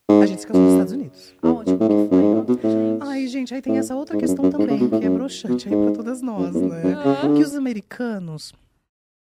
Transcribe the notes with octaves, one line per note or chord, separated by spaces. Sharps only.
G#2
F#2
E2
F#2
A2
G#2
F#2
G#2
A2
B2
A2
A2
G#2
E2
F#2
F#2
G#2
C#3
B2
A2
F#2
B2
G#2
F#2
E2
F#2
F#2
C#3
C#3
D3